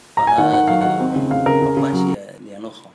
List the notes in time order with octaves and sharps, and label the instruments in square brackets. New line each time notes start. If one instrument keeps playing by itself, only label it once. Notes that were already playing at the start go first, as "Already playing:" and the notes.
[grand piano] A#5
G#5
D#3 F#5
D#3 F#5
F#3 F5
D#3 F#5
C4
C#3
C#3 F5
C#3 A#4
C#3
C#3
F#3